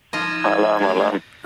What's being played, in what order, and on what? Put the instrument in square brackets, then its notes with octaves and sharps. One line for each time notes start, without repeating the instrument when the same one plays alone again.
[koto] F3 F4 D#5 [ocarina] D#4 [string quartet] E6 [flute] G#6
[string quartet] A3 D4 F5 [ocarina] G4